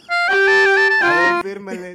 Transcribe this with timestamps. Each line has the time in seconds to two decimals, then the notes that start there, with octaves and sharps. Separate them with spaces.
0.10 F5
0.28 G4 G5
0.47 A5
0.66 G5
0.77 A5
0.90 A5
1.01 F4 G5
1.11 A5
1.21 A#5